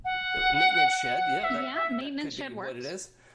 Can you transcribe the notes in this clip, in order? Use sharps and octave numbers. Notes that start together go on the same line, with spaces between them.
F#5
F#5
E5
E5